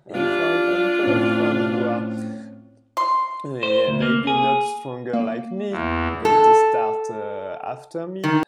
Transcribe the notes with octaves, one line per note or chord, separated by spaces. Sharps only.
G3 D4 F4
D5
A2 C4 C#4
C6
C5
D2
A#3
G#4
A#3
E2
A4
D#3